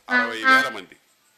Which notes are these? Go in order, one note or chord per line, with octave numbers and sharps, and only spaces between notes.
B3
C4